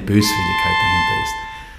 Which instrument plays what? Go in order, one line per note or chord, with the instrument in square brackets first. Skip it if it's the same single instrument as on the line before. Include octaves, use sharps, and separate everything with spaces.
[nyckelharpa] A5 C6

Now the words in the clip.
Böswilligkeit dahinter ist.